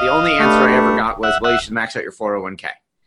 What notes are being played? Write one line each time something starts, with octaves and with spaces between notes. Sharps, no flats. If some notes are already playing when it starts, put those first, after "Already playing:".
Already playing: D#5 F5
A3 D4 G4 B4
E5 F#5
E5 F#5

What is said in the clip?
The only answer i ever got was well you should max out your 401k